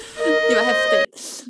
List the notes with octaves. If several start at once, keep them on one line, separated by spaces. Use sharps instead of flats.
A#4 D#5
A#4
C5
C#5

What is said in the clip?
Gud vad häftigt.